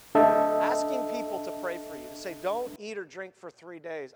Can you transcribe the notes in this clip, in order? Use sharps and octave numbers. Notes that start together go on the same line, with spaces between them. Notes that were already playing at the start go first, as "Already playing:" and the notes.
D4 A4 D#5 E5 A5